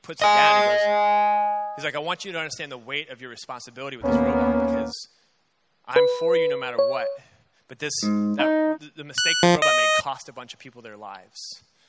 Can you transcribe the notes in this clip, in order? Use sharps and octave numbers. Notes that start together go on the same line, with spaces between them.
D#5 G#5
D#2 A#3 B3 C#4
B4
C#5
G#2
D#4
F#6
F3
D#5